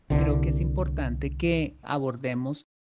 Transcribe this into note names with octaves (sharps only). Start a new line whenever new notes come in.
C2 D3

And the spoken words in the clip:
creo que es importante que abordemos